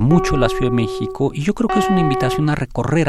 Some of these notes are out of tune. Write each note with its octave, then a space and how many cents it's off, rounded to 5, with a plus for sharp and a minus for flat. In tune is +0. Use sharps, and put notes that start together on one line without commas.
F#4 +35
F#4 +30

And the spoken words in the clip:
mucho de la Ciudad de México y yo creo que es una invitación a recorrer